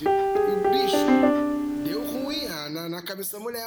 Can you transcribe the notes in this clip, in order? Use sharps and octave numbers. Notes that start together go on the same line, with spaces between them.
G4
G#4
G4
D4
C4
D4